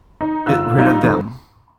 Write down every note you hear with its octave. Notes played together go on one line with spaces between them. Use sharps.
D#4
G1 F4 E6 F#6
F#3 G3 A#3 D4 D#4 F4
F1 C#2 C4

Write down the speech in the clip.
get rid of them.